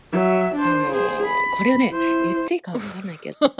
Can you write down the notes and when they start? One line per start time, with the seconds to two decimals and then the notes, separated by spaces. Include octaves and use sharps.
0.12 F#3 E5
0.55 D4 C5
0.92 G#4 C5
1.26 B5
1.92 E4 C5